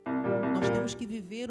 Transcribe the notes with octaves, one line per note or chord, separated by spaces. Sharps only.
C2
A#2 G3
C2
A#2 G3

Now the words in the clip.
Nós temos que viver